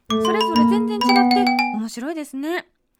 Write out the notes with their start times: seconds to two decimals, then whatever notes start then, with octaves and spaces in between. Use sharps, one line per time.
0.10 A3 D6
0.25 C6
0.41 B5
0.55 A#3 B5
1.01 B3 B5
1.09 G5
1.16 F#5
1.31 F#5
1.47 G5
1.59 G#5